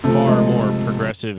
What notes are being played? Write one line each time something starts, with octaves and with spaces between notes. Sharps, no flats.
C3 F3 A3
G#3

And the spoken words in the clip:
far more progressive